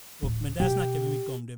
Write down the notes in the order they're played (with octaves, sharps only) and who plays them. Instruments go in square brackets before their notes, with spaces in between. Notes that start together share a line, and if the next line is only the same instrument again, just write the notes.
[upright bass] D1
[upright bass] B2 [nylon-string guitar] G4